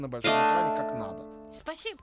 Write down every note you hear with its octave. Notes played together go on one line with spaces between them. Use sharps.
A3 D4 D#5 F5